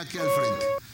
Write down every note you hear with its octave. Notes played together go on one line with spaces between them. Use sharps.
C#5